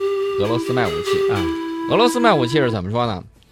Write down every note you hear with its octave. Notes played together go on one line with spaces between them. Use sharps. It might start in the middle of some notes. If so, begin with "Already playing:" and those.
Already playing: G4
E4
G4
G#4
G4
E4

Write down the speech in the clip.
俄罗斯卖武器，啊俄罗斯卖武器是怎么说呢？